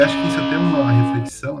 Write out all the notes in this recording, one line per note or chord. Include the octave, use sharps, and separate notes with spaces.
C#4 D#5